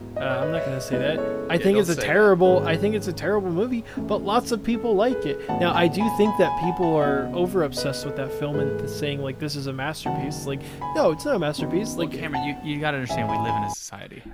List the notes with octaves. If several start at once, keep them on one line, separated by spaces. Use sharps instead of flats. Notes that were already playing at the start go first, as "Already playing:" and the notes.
Already playing: G#2 F#3 B3 E4
D#5
C#5
B4 D#5
C#5 E5
F#2 C#3 G#3 B3 E4 B4 D#5
A4 C#5
G#1 G#2 D#3 F#3 C#4 G#4 B4
F#2 E3 A3
A4
G#4 B4
A1 A2 F#3 B3 F#5 A5
F#5 A5
G#5 B5
G#5 B5
G#5 B5
F#5 A5
F#5 A5
C#2 B2 F#3 D#5 F#5
B4 D#5
A4
A4
G#2 E3 A3 G#4 B4
F#1 F#2 D#3 F#3 F#5 A5
G#5 B5
F#2 D#3 F#3 B3 D#4
F#5 A5
A1 G#2 E3 E5 G#5
G#5 B5
G#5 B5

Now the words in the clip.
Uh, I'm not gonna say that. I think it's a say that. terrible. I think it's a terrible movie, but lots of people like it. Now, I do think that people are over obsessed with that film and saying like this is a masterpiece. Like, no, it's not a masterpiece. Well, Like, Cameron, you, you got to understand we live in a society.